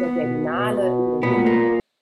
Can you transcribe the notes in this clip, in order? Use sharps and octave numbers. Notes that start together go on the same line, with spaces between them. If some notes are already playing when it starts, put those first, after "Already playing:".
Already playing: B3
B2
B2
A#2 B3
A#3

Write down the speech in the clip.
der Berlinale in Berlin.